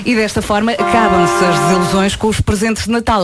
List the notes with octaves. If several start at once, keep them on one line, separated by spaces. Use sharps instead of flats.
G3 F4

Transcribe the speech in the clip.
E desta forma acabam-se as desilusões com os presentes de Natal.